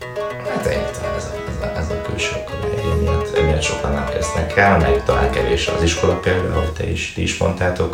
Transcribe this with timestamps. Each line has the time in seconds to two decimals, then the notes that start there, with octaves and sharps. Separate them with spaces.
0.01 B2
0.16 G#3 D4 F#4
0.30 B2
0.45 G#3 D4 F#4
0.60 B2
0.74 G#3 D4 F#4
0.89 B2
1.03 G#3 D4 F#4
1.18 B2
1.32 G#3 B3 E4
1.47 B2
1.62 G#3 B3 E4
1.75 B2
1.90 G#3 B3 E4
2.04 B2
2.19 G#3 B3 E4
2.34 G#3
2.48 C#4 G#4 C#5
2.62 G#3
2.77 C#4 G#4 C#5
2.91 G#3
3.06 C#4 G#4 C#5
3.21 G#3
3.36 C#4 G#4 C#5
3.49 D3
3.64 A3 D4
3.78 D3
3.93 A3 D4
4.08 D3
4.22 A3 D4
4.37 D3
4.51 A3 D4
4.66 A2
4.80 G#3 C#4 G#4
4.95 A2
5.09 G#3 C#4 G#4
5.23 A2
5.38 G#3 C#4 G#4
5.53 A2
5.67 G#3 C#4 G#4
5.82 F#3
5.96 B3 F#4 C#5
6.11 F#3
6.25 B3 F#4 C#5
6.39 F#3
6.54 B3 F#4 C#5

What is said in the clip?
hát ennyi talán ez a, ez a, ez a külső akadály, hogy emiatt, emiatt sokan nem kezdnek el, meg talán kevés az iskola példa, ahogy te is, ti is mondtátok,